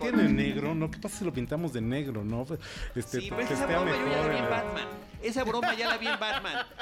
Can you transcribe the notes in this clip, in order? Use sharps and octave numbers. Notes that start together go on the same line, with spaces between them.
G#3 A3 C#4 D#4
F#3 G#3